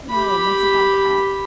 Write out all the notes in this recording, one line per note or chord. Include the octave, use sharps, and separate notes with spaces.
G4 B5